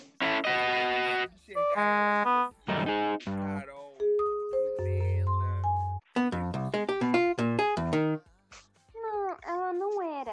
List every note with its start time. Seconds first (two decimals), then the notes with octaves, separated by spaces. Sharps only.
0.22 C#4 E4 A4
0.45 F#4 D#5
1.56 D5
1.76 G#3
2.25 B3
2.68 F#2 A2 D#3 G3 A3 D#4
2.86 D#4 G#4
3.27 G2
4.00 G#4
4.19 D#6
4.53 C5
4.79 F#2
5.01 F#2
5.27 C6
5.64 G#5
6.16 B3
6.32 F2
6.54 C2
6.74 G#3
6.89 G4
7.01 B2
7.14 F4
7.39 A#2
7.59 G#4
7.77 E2
7.93 D#3